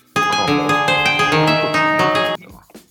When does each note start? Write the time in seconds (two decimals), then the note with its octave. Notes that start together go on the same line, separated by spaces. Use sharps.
0.16 G#4
0.32 G#5
0.48 D3
0.69 G#4
0.88 C5
1.05 G5
1.19 G#4
1.32 D#3
1.47 E5
1.74 D#4
1.99 F#3
2.15 G#4